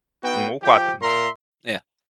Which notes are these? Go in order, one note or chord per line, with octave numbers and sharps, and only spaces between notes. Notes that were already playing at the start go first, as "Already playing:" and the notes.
B3 D#4 E4 F#4 G5
F3 G4 G5
A#2 A#4 E5 A#5 C6